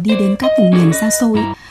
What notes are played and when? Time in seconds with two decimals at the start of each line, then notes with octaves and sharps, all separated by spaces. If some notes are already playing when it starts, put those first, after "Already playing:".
0.09 C5 D5
0.44 D#5
0.73 C#4 F#4 G#4 A4 C#5 D5
0.91 B4 D#5
1.34 G2 E4 A#5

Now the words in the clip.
đi đến các vùng miền xa xôi